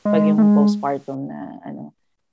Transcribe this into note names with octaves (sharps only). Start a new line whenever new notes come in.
G#3
A3
G#3